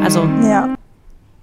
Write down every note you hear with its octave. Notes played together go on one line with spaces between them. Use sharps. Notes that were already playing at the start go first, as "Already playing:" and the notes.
Already playing: D#3 G3
C4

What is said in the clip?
Also Ja.